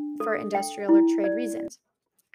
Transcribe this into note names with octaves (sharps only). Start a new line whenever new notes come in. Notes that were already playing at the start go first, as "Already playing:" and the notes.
Already playing: D4
A4
G5
E4
D5